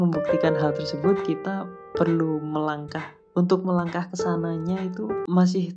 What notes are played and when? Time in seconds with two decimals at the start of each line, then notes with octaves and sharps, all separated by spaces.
0.14 D5
0.29 C5
0.44 A#4
1.04 G4
1.95 A4
4.19 A4
5.10 G4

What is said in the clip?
membuktikan hal tersebut kita perlu melangkah untuk melangkah ke sananya itu masih